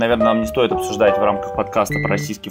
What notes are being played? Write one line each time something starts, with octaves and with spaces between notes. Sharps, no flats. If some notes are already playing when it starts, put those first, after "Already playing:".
D#5
F#4
B4 D5 G5
D3 B6 C7